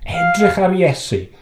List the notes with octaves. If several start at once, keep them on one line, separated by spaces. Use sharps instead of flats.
F5